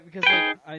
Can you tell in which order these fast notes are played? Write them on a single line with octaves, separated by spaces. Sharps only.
B4 G5 G#4 D#4